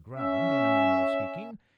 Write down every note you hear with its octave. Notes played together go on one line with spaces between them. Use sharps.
C#4 E5